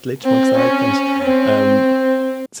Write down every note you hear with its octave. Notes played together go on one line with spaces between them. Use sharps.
C4
C#4
C4